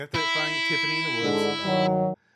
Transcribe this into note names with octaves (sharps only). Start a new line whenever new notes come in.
E4
G#2 D3
D#3 F#3